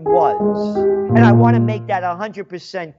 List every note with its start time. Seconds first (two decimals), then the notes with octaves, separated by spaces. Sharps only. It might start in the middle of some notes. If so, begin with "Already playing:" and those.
0.06 G#4
0.40 G#3
0.75 G4
1.09 A#2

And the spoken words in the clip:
was. And I want to make that 100%